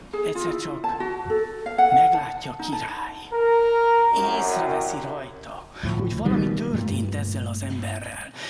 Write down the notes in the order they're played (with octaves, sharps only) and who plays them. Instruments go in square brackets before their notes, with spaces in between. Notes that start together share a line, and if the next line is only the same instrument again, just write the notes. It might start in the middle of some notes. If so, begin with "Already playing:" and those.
[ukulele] G#4
F4
E4
A5
F#4
A4
F5
F#5
A5
D#4
A5
[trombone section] A#4
C2 F#2
[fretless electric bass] D2 A2 F3
B1 B2 D#3 G3
G2 A#2 A3